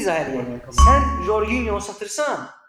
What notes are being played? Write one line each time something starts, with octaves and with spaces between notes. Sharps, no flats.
D2 C#6